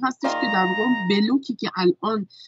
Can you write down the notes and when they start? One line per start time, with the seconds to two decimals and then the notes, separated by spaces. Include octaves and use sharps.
0.24 D#3 A#3 F4 G#4 D5 A#5